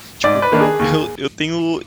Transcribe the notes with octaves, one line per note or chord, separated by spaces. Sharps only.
G#2 D5
B4
D#3 A#3 D4
G#4
D#2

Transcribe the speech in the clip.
tipo, eu, eu tenho.